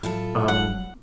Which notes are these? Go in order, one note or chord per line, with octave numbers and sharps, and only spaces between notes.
A2 F#3 E4 F4 A4
F1 F#3 F#5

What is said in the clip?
ähm,